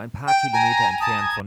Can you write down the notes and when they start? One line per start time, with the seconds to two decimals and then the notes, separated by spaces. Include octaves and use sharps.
0.27 G5
0.53 G#5 A#5
1.00 A5 D#6
1.21 G#6